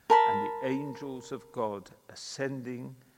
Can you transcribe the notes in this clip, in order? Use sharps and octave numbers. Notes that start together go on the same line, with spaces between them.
A#4 A5 B5